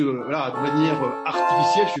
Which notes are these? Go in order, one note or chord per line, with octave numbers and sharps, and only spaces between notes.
D5 F#5 E6
C#4 A4 G#5 A#5
F4 C5 D#5 A5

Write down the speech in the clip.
voilà de manière artificielle, je